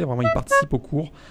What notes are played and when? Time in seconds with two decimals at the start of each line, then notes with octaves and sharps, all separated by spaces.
0.24 E5
0.51 C#5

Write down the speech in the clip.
Vraiment, il participe au cours